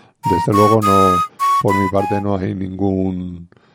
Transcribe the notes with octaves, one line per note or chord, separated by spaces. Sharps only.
A#5
C#6
D#6
C#6
B5
G#5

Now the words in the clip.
desde luego no, por mi parte no hay ningún